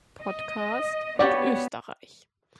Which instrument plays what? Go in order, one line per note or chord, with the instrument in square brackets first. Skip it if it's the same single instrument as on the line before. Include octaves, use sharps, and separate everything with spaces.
[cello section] D#5
[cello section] B3 [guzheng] F#4 G4 [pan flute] C#5 [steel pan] D5